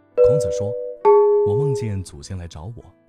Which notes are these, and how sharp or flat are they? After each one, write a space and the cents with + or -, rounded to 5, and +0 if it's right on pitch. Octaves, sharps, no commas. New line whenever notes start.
B4 +0 D5 +20
G#4 -10 A5 +0